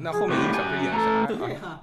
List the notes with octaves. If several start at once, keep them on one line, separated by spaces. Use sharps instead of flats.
G#4
C2 A2 G4
F#2 G#5
A3 A4 A#5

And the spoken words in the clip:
那后面一个小时演啥呀？